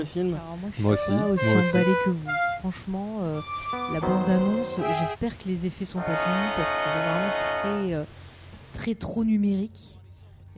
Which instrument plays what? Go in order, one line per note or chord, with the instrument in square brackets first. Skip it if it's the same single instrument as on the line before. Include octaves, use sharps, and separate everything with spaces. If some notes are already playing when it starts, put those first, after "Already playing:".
[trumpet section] D5
C5
B4
F5
[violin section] D6
[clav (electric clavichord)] B3
[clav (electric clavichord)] D#3 F#3 B3 [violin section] C5
[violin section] G#4 E5 G5
[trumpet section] A3 C#4 D#4 F4 D#5 F#5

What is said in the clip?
le film. Alors moi, je Moi suis aussi, pas aussi moi aussi. emballée que vous. Franchement, euh, la bande-annonce, j'espère que les effets sont pas finis parce que ça fait vraiment très, euh, très trop numérique.